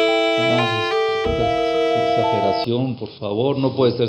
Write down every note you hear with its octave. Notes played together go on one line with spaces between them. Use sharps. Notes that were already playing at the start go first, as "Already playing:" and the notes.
Already playing: E4 A4
G5
G5
E5
F4 G5
A4
G4 A4
G5
E4 A#4
F5
A#4
A#4
F5
F5
A5
F5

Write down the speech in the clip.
dicen, ay, qué exageración, por favor, no puede ser.